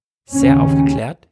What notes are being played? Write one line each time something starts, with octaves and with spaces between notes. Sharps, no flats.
D#2 C#3 C#4